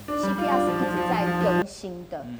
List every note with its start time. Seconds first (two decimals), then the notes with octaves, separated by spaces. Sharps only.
0.08 D4
0.23 G3
0.38 F4
0.52 D4
0.67 F3
0.82 F3
0.97 F3
1.12 F3
1.26 F3
1.41 F3